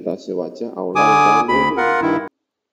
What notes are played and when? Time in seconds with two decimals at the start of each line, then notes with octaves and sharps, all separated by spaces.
0.95 D3 G#5 D6 D#6
1.48 D2 B5
1.77 F4 A#4 F#5
2.02 G2 D#3 E4